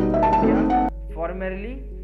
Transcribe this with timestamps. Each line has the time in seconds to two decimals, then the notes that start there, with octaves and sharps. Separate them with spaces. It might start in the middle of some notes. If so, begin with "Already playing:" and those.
Already playing: B2 G3 D#4
0.14 E5
0.23 A5
0.33 A5
0.42 D#3 A3 C4 D#4
0.70 F#5